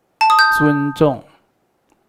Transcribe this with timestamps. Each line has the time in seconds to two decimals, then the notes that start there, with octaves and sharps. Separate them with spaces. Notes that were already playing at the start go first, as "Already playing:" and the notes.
0.21 A5
0.30 D#6
0.39 G6